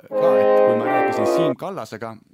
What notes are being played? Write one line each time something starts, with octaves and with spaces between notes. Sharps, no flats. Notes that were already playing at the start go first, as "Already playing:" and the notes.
G#3 C4 D#4 C5
F2 G3 C4 D4 G4
A2 A3 C#4 F4 B4 D#5